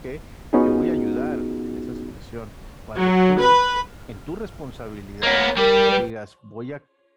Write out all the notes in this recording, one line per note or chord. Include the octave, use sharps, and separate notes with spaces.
B3 C#4 D#4 F4 F#4 G#4
F#3
B4
A#3 B3 C#5
G3 G4 A#4
B4